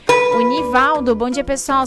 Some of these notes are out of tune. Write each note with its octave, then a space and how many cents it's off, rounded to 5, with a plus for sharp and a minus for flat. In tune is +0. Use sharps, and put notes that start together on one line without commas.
B4 -5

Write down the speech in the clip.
O Nivaldo, bom dia pessoal.